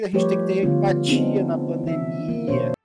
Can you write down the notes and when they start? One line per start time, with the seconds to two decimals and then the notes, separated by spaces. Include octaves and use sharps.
0.13 F3 G3 A3 G4 B4 C#5
0.63 D3 B3 F4
1.08 B3 C4 D4 D#4 G#4
1.84 E3 E5
2.28 A#3
2.48 B2 D4 C5 C#5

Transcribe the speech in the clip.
a gente tem que ter empatia na pandemia,